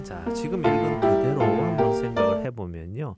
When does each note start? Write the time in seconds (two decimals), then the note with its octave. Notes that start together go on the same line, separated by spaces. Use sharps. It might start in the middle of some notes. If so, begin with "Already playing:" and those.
Already playing: G3
0.26 A#3
0.64 A2 F4 A4
1.02 G3 E4 G4
1.40 A2 F4 A4
1.78 A#3 G4 A#4
2.16 A3 A#4 D5